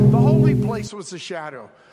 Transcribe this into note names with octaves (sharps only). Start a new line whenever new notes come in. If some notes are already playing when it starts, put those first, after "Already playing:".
Already playing: C#2 B2 G#3